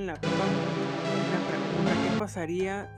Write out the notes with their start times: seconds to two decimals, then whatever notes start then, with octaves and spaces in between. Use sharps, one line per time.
0.23 C#3 E3 G3 B4
1.04 E5
1.86 C#3 F3 A3 C#4 F5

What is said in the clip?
en la prepa una pregunta, ¿qué pasaría